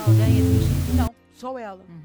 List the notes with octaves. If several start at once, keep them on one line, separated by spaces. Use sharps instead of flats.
A2
F2
F#1
E2